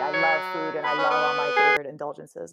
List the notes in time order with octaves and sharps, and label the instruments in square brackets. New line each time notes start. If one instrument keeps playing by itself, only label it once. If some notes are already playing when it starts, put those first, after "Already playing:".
Already playing: [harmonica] F#3
[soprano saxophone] C#5
[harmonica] B3 [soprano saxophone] B4
[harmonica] C#4
B3
[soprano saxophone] G#4